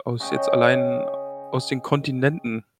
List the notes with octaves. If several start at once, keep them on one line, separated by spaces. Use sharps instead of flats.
C#3 D#5 G5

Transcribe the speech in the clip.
aus jetzt allein aus den Kontinenten